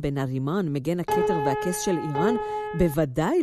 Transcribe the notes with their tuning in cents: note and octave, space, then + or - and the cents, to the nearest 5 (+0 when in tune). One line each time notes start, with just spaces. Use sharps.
G#4 +30
G#4 +30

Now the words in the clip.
בן ארימן, מגן הכתר והכס של איראן, בוודאי